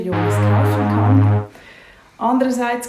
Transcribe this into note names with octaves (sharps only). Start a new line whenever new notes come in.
G#2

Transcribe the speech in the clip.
Jonas, kaufen kann. Andererseits